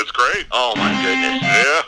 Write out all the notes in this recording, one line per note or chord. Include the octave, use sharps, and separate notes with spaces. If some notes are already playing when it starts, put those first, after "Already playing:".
G#3 D4
C4
F#3 F5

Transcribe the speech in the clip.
That's great. Oh my goodness. Yeah.